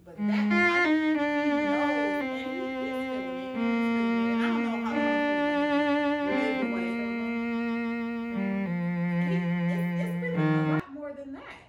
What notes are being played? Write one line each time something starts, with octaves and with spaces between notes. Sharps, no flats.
G#3
F4
D#4
D4
C4
A#3
D4
C4
A#3
G3
F3
D#3